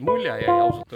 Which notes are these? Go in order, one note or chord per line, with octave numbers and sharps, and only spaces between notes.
B4
F4